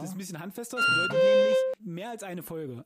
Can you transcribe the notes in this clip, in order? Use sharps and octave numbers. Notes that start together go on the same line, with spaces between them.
F6
C5